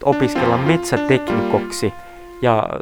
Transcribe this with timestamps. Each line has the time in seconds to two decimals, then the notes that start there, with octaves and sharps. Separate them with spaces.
0.12 D4
0.35 F2 F3 C4 F4
0.66 F4
0.97 D4
1.17 D4
1.28 G3 A#3 F4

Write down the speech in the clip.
opiskella metsäteknikoksi ja